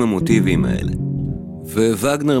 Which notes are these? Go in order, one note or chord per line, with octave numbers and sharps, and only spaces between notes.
E3
C#3 F#3
E1
F#3
E1
C#3 F#3
C#3
E1